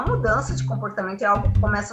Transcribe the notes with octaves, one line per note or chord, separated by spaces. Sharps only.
C3
C3
C3
B2
G2
G2
A2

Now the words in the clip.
mudança de comportamento é algo que começa